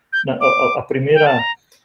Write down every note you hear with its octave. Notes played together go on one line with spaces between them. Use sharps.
G6
D6
G5
A5
A#5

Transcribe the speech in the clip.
A, a primeira